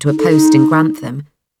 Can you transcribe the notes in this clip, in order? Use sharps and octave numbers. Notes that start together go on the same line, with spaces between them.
D#4
A4
D#4